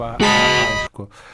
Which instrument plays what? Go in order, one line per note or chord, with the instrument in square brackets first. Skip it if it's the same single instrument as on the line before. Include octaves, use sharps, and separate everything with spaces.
[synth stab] G#3 G#4 B6 [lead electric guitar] F#4 A5 [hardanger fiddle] D#5 B5